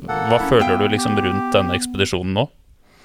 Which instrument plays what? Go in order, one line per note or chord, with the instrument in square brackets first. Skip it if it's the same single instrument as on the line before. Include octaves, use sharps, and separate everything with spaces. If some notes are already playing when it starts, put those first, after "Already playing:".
[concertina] A#3 A4 F#5
[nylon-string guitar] C#4 E4
[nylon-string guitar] B3 F5 G5 [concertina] E4
[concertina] G4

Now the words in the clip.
hva føler du liksom rundt denne ekspedisjonen nå?